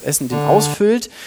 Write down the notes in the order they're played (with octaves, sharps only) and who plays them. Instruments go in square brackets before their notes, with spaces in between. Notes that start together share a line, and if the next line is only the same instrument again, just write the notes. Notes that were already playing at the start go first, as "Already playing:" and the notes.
[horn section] D3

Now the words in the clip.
Essen den ausfüllt,